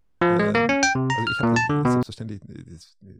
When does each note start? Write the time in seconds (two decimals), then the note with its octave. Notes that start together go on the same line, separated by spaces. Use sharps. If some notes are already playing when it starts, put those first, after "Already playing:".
0.21 F3
0.39 G#3
0.55 A#3
0.69 C#4
0.83 G5
0.95 C3
1.10 A#5
1.27 F6
1.43 A#2
1.56 A5
1.69 D3
1.85 B2